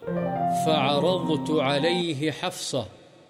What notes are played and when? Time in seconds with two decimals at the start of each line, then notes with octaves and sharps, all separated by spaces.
0.02 A#4
0.07 F3 C5
0.16 D5
0.21 C3 G5
0.36 F3 F5
0.50 C3
0.65 G3
0.80 D3
0.94 F3 A#5
1.08 C3 C6
1.23 C4 A#5
1.37 F3
1.52 C4 C6
1.66 F3 A#5
1.81 A#3 G5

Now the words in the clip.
فعرضت عليه حفصة،